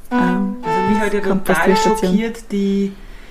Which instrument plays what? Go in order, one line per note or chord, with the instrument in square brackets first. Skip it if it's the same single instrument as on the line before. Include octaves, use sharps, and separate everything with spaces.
[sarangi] B3
A4
A4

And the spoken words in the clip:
Ähm, Also mich hat ja total schockiert die,